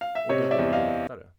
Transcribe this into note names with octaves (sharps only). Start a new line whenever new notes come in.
F5
E5
C3 C#5 D#5
D5 E5
E2
D#5 F5